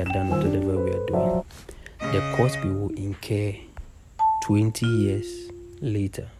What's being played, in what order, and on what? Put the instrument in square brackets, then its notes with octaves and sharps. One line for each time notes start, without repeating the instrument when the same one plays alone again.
[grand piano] G5 E7
D#1 F4 C5 G#5 E6
D4 G4
A4 B4 C5
F3 F#3 D5 E5
[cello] C#3 D#5
[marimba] A5
F4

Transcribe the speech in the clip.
are done with whatever we are doing. The cost we will incur 20 years later